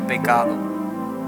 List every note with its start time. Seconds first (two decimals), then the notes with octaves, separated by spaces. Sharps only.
0.24 A4
0.35 D5
0.46 D#4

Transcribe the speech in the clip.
pecado.